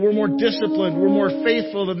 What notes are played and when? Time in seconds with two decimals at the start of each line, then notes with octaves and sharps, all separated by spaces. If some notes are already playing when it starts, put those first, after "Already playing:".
0.11 C#4
0.51 D#4
0.90 C#4
1.30 D#4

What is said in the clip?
We're more disciplined. We're more faithful than